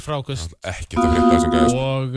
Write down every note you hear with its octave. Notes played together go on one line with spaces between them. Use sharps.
A#3 B3 F4 F#4 F5 D#6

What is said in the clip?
frákast. Ekkert að frétta þessum gæðast og